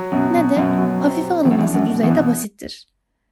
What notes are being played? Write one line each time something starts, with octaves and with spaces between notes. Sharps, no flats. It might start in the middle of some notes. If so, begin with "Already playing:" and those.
Already playing: F#3
F#2 B2
B2
F#2 B2
F#3
C4
G4
E2 A3
F#2
E2
D4
F#2
B2
E2
B2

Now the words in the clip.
ne de hafife alınması düzeyde basittir.